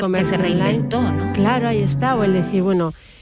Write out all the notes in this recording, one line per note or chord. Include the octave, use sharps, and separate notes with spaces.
E2 D3 A3 E4 G4
D2 C#3 G3 B3
F#2 E3 B3 D4 G4
D3 F#3 B3 D4
E2 C#3 F#3
D3 F#3 B3 E4 G4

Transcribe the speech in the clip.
comercio se online. reinventó, ¿no? Claro, ahí está, o el decir, bueno,